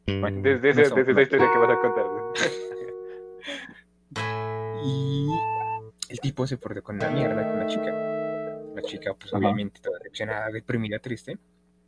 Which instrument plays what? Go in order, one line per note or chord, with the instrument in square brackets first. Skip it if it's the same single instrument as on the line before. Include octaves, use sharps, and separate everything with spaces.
[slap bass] G2
[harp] F#4 A#4
[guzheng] A2 E5 G#5
[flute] A5
[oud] D#3 A3 [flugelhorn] E5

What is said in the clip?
Bueno, Desde, no somos desde esa historia que vas a contar. Y el tipo se portó con una mierda con la chica. La chica, pues Ajá. obviamente toda decepcionada, deprimida, triste.